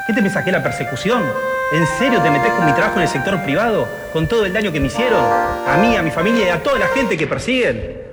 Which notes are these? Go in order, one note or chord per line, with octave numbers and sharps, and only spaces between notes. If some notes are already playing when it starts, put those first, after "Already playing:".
Already playing: G5
F5
D5
C5
C5
A#5
G5
F5
A#3 F4 D5
F5
D5
G5
G5
A#5
G5
F5
D5
A#3 D4 F4 D5
A#4
G4
A#4
C5
D5
D5
C5
A#4
C5
A#4